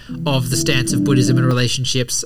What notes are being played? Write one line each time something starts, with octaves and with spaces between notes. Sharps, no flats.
C3 E3 B3
E2 D3 A3 E4
A2 E3 G3 B3 D4
E3 B3 E4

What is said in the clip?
of the stance of Buddhism and relationships.